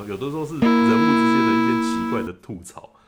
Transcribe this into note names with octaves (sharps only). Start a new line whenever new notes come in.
A#3 E4